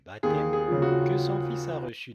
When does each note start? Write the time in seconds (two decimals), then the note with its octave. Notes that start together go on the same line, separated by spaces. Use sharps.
0.23 D#2 G#4
0.53 G#4
0.68 C#3 F3
0.82 F#4